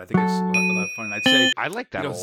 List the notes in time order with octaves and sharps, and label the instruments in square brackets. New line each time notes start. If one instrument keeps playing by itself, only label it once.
[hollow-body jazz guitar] F#3 A4
[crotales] D#7
[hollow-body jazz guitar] C4 [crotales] A6 F#7 G7